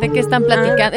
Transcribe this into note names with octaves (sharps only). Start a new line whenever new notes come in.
D3 A4
G#4
A#4
B4
C#5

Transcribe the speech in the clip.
¿De qué están platicando?